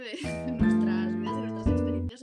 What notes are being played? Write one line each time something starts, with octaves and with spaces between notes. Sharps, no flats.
E2 D#5 D7
G2 F3 A3 A6
A2 B5
F2 A#3 B3 D4 B4